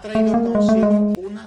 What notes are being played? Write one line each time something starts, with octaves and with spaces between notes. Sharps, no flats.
A3
A#3
G#3
A3
G#3